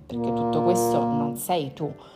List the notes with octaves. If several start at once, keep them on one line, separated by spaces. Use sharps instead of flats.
A#2 A#3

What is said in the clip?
perché tutto questo non sei tu,